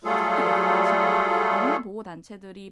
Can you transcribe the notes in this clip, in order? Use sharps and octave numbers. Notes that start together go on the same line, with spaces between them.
F#3 G3 A3 F4 G#4 A4